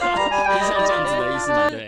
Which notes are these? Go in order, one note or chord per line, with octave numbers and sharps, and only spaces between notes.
F4 F5
G3 A#5
G3 G#5
G3 G5
G3 D#5
G3 D5
D#5
F4 D5
G3
F4
D4
D4